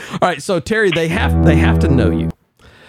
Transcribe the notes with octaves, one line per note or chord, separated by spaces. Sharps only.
E2